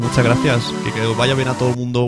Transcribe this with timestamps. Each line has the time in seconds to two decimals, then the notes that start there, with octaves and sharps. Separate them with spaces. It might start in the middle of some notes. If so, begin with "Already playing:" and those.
Already playing: C3 E3 G3 C4 E4 B5
0.10 C6
0.49 D3 F#3 A3 B5
0.89 A#5
1.27 G2 E3 A3 D4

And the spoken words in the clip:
muchas gracias. Que, que os vaya bien a todo el mundo